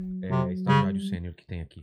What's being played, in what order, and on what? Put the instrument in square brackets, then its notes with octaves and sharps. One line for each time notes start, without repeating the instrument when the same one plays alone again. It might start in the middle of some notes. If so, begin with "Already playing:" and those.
Already playing: [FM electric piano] F#3
[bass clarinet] C3 [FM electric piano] F#3
[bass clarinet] C#3 [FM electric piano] G3